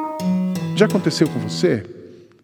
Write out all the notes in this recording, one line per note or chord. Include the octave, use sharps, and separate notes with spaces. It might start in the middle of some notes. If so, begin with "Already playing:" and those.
Already playing: D#4
F#3
E3
E2
E2